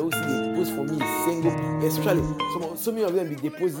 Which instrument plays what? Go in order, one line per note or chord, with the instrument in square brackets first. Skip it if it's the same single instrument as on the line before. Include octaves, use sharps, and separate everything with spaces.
[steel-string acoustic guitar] A2 A3 [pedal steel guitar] F5
[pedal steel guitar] D#4 F#4
[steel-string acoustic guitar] F2 D5 [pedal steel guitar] D#3
[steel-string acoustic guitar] B3 D4 C5
[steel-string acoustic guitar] B4 [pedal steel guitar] C6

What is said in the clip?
Who see they post for me single, especially some so many of them they post